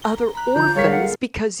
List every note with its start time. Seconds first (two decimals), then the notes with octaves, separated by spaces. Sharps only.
0.02 A#5 G7
0.35 A#5 B5 F#6
0.56 D3 F3 D4 G6
0.76 G3 G#3 A4 A#4 C#5 F5 B6
0.91 A#3 F4 A4 F#5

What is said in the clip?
other orphans because